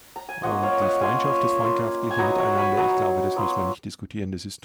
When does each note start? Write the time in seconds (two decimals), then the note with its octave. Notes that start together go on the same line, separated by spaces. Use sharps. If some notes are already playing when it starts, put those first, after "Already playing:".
0.16 A#5
0.29 G#5
0.43 A#3 C#4 F4 D#5 F#5
0.63 C#5 F5
0.81 D#5 F#5
1.01 A#3 C#4 F4 F5 G#5
1.60 A#3 F4
2.11 G#5
2.18 F#3 B3 D#4 F#5 A#5
2.38 A#5 C#6
2.57 G#5 B5
2.77 F#3 B3 D#4 F#5 A#5
3.36 F#3 B3 F4